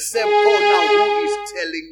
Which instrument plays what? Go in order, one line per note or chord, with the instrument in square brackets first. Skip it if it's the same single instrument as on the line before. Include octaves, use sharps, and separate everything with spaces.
[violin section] G#4